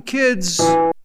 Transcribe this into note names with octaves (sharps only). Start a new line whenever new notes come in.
E3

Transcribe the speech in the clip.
kids,